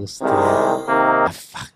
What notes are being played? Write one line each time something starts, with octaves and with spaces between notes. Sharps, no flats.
C2 C3 D#3 G#3
C3 D#3 A#3 D#4